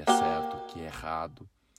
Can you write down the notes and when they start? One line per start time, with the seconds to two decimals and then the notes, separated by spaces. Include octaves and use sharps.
0.07 A#3 F#4 G4